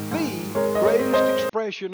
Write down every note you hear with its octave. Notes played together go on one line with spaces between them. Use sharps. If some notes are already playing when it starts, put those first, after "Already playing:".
Already playing: G#2 D#3
G#2
G#3 A#4 C#5
D#5
A#4 C#5
C4
C5 D#5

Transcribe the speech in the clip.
the greatest expression